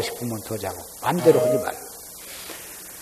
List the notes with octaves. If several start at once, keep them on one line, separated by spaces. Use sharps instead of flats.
B2
D#3
G#3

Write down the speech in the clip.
싶으면 더 자고 반대로 하지 말라.